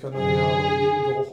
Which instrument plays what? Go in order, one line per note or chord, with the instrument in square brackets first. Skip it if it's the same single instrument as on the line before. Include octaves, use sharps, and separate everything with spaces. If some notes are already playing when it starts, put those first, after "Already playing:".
[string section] F#2 D3 G#4